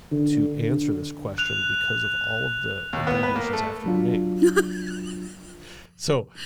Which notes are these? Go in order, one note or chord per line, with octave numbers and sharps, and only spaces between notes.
D3
D3
F#6 F7
D#2
B3
B4
A#3
A3
F#3 D4 F4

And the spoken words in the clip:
to answer this question because of all of the abbreviations after your name. so,